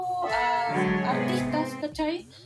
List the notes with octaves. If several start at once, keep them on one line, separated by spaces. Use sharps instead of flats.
A4 E5
D3 F#3 G#3 C#5
G#2 C3 B3 G#4
C4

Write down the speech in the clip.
a artistas, ¿cachai?